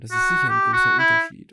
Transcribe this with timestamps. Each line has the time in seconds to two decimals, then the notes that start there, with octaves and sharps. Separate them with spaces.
0.11 F#4
0.49 G4
0.73 F#4
0.99 E4